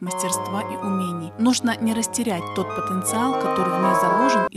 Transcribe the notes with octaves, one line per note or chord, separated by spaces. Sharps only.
F#3 C6
G#2
F#3
G#2 D#6
G#2
G#2
G#2
F#3
G#2
G#2 C6
C#6
C6
A3
D#6
G#2
D#3 C#6
C4
D#5
D#3
D#5
E4 C#5
G#3
C5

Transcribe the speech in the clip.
мастерства и умений. Нужно не растерять тот потенциал, который в ней заложен, и